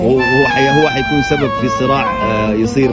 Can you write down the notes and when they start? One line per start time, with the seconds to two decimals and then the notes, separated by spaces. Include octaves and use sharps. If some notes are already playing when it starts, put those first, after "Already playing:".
0.19 A5
0.50 G#5
0.82 G5
1.45 C#5
2.06 C5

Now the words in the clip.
هو هو حي هو حيكون سبب في صراع آه، يصير